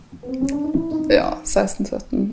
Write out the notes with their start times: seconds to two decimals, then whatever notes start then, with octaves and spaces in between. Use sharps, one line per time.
0.23 B3
0.28 C4
0.41 C#4
0.52 D4
0.64 D#4
0.75 E4
0.91 D#4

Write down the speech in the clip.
Ja, 16-17.